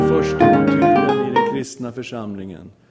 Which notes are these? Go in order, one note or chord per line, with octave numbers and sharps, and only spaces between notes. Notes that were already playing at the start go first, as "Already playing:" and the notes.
Already playing: D#2 D#3 G3 A#3 G4
G#2 D#3 A#3 D#4 F4 G#4
C#4
C#4
F4
A#2 G#3 C4 G4
G#4
A#4